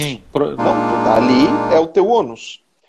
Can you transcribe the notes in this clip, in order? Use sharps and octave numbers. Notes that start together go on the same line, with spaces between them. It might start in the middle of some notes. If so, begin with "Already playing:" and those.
A#2 G#3 A#3 D4 D#4 F4